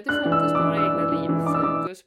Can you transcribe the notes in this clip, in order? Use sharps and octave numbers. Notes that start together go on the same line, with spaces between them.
D4 F#6
E3
E6
D4
E3 D6
D4 E6
E3
E3
E3
D4 D6
E6
E3 D6